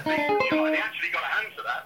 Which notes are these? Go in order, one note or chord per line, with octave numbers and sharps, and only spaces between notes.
D#4
D4
G#4
C5
D#4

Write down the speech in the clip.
decent shot, and he actually got a hand to that.